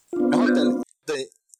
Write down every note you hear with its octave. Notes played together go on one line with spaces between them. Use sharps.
B3 C4 D4 F4